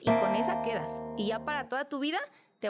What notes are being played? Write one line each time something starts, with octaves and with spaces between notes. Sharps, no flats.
D#2 A#3 C4 E5 F5 A5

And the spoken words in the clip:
y con esa quedas. Y ya para toda tu vida te